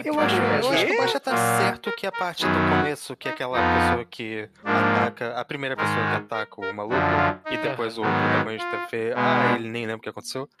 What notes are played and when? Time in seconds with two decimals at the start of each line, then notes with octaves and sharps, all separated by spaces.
0.17 G#2 F#3 A#3 D5
0.44 B4
0.72 G#4
1.00 F#4
1.29 A#2 F#3 A#3 F4
1.57 D#4
1.85 A#4
2.13 A#4
2.41 F#2 D#3 F#3 B3 G#4
2.69 F#4
3.25 D#4
3.53 F2 F3 B3 D#4
4.65 G#2 F3 A#3 D4
5.77 G#2 D#3 G#3 A#4
6.05 F#4
6.33 A#4
6.61 A#4
6.89 F#2 D3 F3 F#4
7.17 F4
7.45 D#4
8.01 G#2 D#3 F#3 B3
8.30 D#4
8.58 F4
9.14 B2 G#3 B3
9.42 D4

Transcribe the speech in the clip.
Eu acho, eu acho que o Baixa tá certo que a parte do começo, que é aquela pessoa que ataca, a primeira pessoa que ataca o maluco, e depois Aham. o protagonista vê, ah, ele nem lembra o que aconteceu.